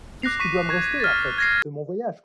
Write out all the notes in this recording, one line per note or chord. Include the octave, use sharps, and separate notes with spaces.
D6 F#6 A#6 C7 F7
C#6 B6 D#7
C#6 G#6
F6 A6
G#6 A#6 C7